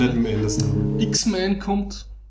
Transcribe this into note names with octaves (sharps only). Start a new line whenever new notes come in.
A4
D#4
C#3
G#3
A4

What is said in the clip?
nicht mit Anderson. X-Men kommt.